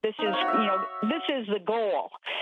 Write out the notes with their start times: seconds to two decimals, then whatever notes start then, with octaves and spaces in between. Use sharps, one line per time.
0.19 D#4
0.26 F5
0.33 C#5
0.41 F#4
0.48 E5